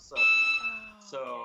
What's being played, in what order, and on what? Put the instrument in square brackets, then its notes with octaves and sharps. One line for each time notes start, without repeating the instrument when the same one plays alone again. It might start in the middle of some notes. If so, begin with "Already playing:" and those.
[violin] E6